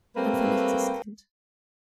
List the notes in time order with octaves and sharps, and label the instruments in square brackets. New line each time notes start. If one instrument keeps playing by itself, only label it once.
[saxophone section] G3 A3 A#3 C4 B4